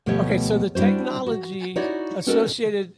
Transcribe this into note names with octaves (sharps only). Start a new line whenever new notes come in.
D2 B2 F3 A3 G4 C#5
G3 D4 E4 F#4 C5
F#4
D#4 E4 F#4 C#5 D5
B3 C#4 D#4 F#4 A4 A#4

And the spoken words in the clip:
Okay, so the technology associated